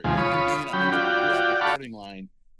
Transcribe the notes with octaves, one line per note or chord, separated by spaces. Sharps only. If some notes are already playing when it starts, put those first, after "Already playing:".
D#2 C3 F3 G#3
F4 C#5 B5 D#6
F#3 C#4 G5 B5
F4 F#4 D5 G5
D5 F5 F#5 A5 B5 C#6